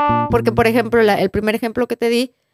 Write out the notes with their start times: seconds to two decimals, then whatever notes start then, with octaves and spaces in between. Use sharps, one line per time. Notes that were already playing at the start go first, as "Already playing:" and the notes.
Already playing: D4
0.09 A#2
0.30 A#2